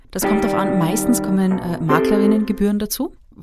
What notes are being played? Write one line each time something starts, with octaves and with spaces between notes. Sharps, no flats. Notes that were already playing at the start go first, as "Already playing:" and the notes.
C2 D#3 G3 G4 D5
B1
C4 G4 A4 C5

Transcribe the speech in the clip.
Das kommt darauf an. Meistens kommen äh, Maklerinnengebühren dazu.